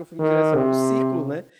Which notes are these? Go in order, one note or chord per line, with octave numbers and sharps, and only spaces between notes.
D#3
C3